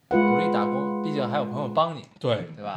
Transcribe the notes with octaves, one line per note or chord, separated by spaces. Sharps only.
G#3 F4 B4 F#5